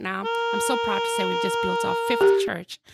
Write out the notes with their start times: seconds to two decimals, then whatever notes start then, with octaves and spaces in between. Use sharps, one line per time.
0.25 A#4
2.21 G4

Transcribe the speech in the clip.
now, I'm so proud to say we've just built our fifth church